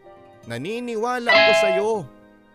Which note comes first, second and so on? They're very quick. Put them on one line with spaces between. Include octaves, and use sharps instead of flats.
B5 E5 C6 G#5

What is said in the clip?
Naniniwala ako sa iyo